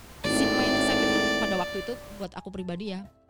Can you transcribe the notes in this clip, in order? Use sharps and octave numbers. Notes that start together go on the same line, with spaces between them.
G#1 A2 D5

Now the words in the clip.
si mindset itu pada waktu itu buat aku pribadi ya